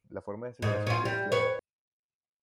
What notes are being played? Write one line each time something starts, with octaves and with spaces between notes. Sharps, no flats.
G#2
C#4 F4
G3
B4 C#5